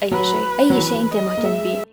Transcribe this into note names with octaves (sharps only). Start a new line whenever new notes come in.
F#3 B4
F#3
E3 B4
D#5
A#3
G#3 E5